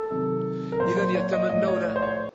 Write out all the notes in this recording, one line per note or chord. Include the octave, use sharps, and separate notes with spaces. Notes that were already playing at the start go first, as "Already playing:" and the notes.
Already playing: A4
C3 D#3 F#3
A#4
A#2 F#3 C5
C5
C#5
D#5
A2 F3 D#5
C#5
C#5
C5
C#5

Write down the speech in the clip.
إذا يتمنون